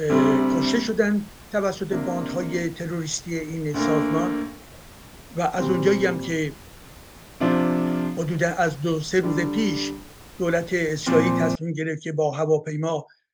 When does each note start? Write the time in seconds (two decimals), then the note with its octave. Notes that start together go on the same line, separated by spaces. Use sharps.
0.09 D2 C3 G3 C4
1.91 C3 A#3 D4
3.74 D2 D3 A#3
5.58 A#2 G3 C4 G4
7.40 C3 F3 D4 F4
9.23 D3 G3 D4 G4
11.06 A#2 F3 C4